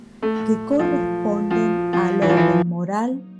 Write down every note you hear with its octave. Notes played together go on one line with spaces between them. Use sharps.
A3
F3
F3
F3
E3
F3
E3